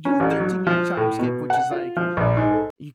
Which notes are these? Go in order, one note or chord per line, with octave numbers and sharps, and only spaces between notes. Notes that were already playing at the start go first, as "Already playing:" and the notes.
C#4
A1
F#3
F3
A2
B2
F#5
F4
F3
A#1
G#2
A4